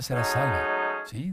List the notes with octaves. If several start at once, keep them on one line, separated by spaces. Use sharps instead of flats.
F#3 G#3 A3 C#4 D#4 G#4